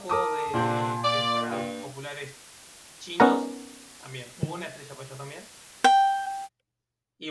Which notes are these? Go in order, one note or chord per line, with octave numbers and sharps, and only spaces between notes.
A#4 A5 D6 D#6
A#2 D3 C4 D4 G6
A#3 D5
G2
B3 C#4 D#4 A#4 F#5 A#5
G5